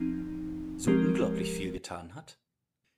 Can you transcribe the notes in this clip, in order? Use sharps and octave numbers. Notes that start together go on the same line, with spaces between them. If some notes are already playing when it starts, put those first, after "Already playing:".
Already playing: F3 C4 D#4
F3 G#3 C4 G4 A#4